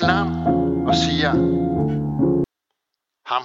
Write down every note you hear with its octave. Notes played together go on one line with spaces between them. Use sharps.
E2 F5
C#3 F3 F5
E2 F5
C#3 F3
D2
C#3 F3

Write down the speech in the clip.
lam og siger, ham